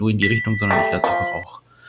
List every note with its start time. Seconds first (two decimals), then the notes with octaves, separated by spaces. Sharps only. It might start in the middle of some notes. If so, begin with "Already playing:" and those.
0.22 B6
0.71 G3 A3
1.04 F3